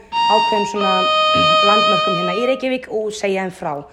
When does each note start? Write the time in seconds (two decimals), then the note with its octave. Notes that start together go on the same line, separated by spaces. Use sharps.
0.14 A#5
0.78 D#5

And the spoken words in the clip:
ákveðum svona landmörkum hérna í Reykjavík og segja þeim frá.